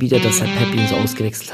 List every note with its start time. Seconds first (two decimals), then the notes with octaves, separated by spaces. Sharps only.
0.14 F#3
0.46 G3
0.78 C4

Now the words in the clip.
Media, dass halt Pep ihn so ausgewechselt